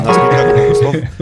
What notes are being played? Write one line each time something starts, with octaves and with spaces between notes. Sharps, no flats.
G#4 A#4 C#5 F#5 B5 C#6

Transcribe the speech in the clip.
У нас не так много слов.